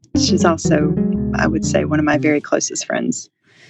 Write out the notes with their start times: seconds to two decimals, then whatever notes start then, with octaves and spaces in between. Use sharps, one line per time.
0.15 F#2 C#3 C4 D4
0.28 G3 A3
0.40 F#3 G#3
0.64 D#2 C#3 E3 F#3
0.80 E3 F#3
0.97 F#3 G#3
1.14 C#2 B2
1.63 F2 D3
2.13 C3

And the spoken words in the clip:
she's also, I would say, one of my very closest friends.